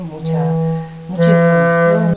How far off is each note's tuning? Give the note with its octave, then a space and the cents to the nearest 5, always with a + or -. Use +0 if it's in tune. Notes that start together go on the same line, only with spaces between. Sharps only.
E3 -20
E3 +45